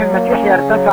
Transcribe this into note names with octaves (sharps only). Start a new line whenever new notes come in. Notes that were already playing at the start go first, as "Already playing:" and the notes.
Already playing: F#3
A#3
C#4
C#3
F#3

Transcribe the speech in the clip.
المسيح يرتفع